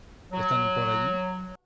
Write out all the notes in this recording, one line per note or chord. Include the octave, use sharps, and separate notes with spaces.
F#3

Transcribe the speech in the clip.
están por allí,